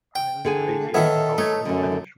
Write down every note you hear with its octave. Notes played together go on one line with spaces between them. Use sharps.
G5
D3 G#4 G#5
D#3 B3 A4 C#5 E5
A3 D#4 C#5
F#2 D3 A3